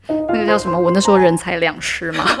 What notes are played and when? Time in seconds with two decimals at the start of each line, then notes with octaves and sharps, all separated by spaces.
0.09 D#4 D#5
0.29 F4 F5
0.48 C5 C6
0.67 C5 C6
0.86 C5 C6
1.05 A#5
1.16 G#5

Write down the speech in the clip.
那个叫什么？我那时候人财两失嘛，